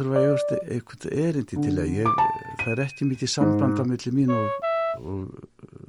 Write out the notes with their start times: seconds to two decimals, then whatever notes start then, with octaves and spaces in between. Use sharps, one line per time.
0.16 D5
1.56 D3
2.06 D6
2.18 A5
2.59 D#7
3.41 G#2
4.29 C#5
4.62 E5